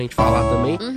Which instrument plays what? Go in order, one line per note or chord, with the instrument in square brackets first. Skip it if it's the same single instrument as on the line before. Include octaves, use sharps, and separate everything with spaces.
[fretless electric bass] C#2 [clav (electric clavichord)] A2 [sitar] E4 [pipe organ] C#5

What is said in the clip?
gente falar também.